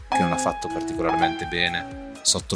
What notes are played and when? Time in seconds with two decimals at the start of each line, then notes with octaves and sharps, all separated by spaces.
0.12 C4 G#5
0.67 E4
1.09 G#5
1.22 G5
1.77 C#4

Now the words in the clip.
che non ha fatto particolarmente bene, sotto